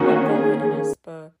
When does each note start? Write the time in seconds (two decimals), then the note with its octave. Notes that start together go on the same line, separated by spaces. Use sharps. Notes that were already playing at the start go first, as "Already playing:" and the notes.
Already playing: D#3 A#3 C#4 F#4
0.26 G#4